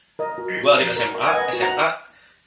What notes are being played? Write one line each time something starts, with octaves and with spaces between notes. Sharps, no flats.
A#4 D#5
F#4
F#4
A#4
A#4
A#4
G#5
B4 D#5 F#5
F#4
F#5 A#5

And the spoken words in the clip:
gue lagi SMA, SMA